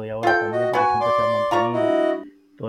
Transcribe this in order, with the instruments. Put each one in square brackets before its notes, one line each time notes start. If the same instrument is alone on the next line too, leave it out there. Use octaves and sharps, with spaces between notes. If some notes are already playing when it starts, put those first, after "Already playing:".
[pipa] F4 G5 [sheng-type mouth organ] A4
[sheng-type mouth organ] F#4 D#5
[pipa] B3 F#4 [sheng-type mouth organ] G#5
[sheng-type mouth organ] D5 C6 D6
[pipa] F4 A#5 C#6 [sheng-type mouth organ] D5
[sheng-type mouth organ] E4 F#4 D#5